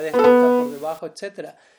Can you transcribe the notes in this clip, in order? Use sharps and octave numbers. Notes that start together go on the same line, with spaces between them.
B3
A4
B3